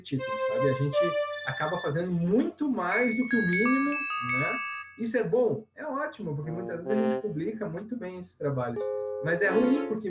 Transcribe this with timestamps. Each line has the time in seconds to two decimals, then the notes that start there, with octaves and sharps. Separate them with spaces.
0.18 C5
0.93 D5
1.29 A6
2.92 C#7
3.31 G#6
3.53 C#7
3.66 D6
3.92 E7
4.10 D#6
4.29 C#7
6.44 A#2
6.85 C3
8.76 G#4 C5
9.44 C#4 F4 A4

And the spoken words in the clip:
título, sabe? A gente acaba fazendo muito mais do que o mínimo, né? Isso é bom? É ótimo, porque muitas vezes a gente publica muito bem esses trabalhos. Mas é ruim porque